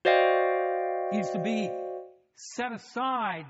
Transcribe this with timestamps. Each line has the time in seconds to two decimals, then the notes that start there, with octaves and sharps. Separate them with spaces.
0.05 F#4 C5 D5 D#5 F5 G5